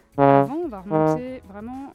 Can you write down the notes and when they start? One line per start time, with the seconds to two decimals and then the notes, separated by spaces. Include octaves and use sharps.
0.19 C#3
0.91 D#3